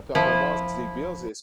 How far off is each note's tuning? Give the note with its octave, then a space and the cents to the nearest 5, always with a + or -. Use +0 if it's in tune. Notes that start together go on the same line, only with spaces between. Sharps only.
F3 +5 E4 -5